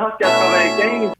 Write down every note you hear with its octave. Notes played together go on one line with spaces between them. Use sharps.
B2 A3 C#4 E4 E5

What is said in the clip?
95